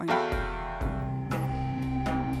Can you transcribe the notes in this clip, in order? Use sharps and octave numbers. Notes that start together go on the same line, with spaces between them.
E2 F#4 A4 F5 G5 B5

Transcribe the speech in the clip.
ein.